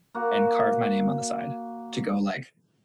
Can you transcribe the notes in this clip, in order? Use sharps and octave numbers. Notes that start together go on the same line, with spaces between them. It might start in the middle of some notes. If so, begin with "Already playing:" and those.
A#3 F#4